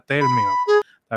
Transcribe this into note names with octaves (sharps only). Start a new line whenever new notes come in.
B5
G#4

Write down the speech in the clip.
término. ¿Está